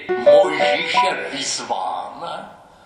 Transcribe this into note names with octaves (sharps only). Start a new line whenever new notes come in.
F#4
B4 D5 F#5
F#4
B4 D5 F#5
B4
F#5 B5
B4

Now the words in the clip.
Mojžíš je vyzván